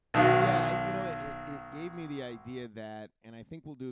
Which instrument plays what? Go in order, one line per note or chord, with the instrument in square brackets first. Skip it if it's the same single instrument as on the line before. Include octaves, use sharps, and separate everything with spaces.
[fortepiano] B1 D#3 F#4 F5